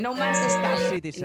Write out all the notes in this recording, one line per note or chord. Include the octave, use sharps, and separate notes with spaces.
F#3 A#3 D#4 D5
C#5
C#5
C5
B4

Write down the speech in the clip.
No Man's Star Sky, Citizen.